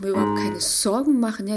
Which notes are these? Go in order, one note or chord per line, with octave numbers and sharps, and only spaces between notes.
G#2